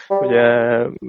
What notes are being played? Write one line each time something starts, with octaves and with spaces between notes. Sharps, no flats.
G3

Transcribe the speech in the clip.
ugye